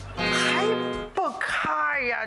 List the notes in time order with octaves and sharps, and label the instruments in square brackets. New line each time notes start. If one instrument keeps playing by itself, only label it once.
[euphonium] B2 [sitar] F3 G#3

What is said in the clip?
还不开呀？